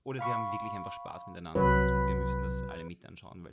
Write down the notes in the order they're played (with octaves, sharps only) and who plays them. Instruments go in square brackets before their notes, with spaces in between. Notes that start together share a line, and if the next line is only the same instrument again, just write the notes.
[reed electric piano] F5 B5 C#6
[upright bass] C2 F3 [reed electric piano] C3 F#3 [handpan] B4